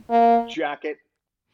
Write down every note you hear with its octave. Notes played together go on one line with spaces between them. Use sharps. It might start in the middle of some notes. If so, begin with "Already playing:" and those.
A#3